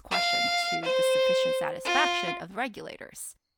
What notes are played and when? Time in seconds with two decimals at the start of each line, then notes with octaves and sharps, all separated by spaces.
0.11 F5
0.84 C5
1.85 F4